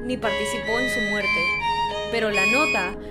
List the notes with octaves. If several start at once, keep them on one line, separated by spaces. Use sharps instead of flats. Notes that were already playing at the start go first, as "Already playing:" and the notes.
C#5 B5
D#5 B6
C6 D7
A#5
D#5
C#6 D#7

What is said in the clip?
ni participó en su muerte. Pero la nota